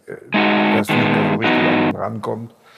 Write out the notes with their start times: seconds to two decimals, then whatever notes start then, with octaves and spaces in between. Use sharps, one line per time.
0.34 G#3 D#4 F#4
0.89 D#3 G#3 B3
1.44 E3 B3 D#4 F#4